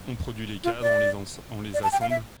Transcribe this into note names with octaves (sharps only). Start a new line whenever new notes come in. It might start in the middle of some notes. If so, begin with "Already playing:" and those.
F4
D5
D5
A5
G5
F5
E5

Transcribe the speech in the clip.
Ouais, on produit les cadres, on les, on les assemble.